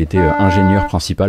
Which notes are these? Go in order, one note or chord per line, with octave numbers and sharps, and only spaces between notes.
D4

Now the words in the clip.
était euh, ingénieur principal.